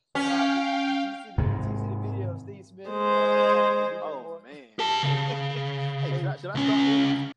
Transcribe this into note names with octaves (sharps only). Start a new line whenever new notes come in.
C#4 F5 G5
G#2 C3 D#3 G#3
G#3 C5
G4 A5
C#3
C#2 C#4